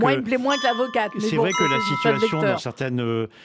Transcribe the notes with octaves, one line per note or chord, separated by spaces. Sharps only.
C6 D6 A6
B5 E6 C7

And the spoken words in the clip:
Moi, il me plaît moins que l'avocate. C'est vrai que la situation dans certaines